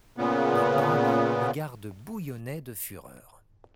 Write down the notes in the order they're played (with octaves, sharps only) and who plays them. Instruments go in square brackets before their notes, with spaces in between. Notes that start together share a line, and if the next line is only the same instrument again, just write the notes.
[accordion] A#2 C#3 B3